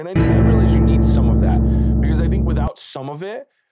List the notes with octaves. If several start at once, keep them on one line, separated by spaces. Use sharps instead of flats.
C2 A2 E3